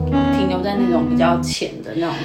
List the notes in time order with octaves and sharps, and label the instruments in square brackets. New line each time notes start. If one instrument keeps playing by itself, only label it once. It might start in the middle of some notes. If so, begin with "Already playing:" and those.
Already playing: [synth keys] E2 D#3 B3
[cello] C#4
B3